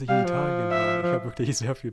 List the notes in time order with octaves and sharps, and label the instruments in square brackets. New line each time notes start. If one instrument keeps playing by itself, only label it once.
[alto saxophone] G3 [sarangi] F5
[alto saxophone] F3
[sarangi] E5
[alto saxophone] F3